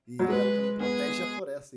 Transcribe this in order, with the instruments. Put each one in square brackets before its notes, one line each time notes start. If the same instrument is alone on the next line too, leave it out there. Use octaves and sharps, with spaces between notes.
[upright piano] F#3
[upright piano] G#3 [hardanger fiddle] B4
[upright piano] B3 [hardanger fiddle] G#4